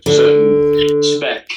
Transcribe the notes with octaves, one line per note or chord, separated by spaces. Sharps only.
D3